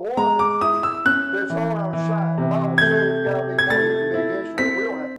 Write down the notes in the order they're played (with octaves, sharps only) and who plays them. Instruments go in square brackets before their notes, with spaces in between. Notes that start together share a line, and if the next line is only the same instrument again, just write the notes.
[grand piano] G#3 A#5
D6
E4 D#6
E6
C#4 F#6
E3
E3
C3
G#6
A3 G6
C3
G#6
A3 A6
E4
C4 B6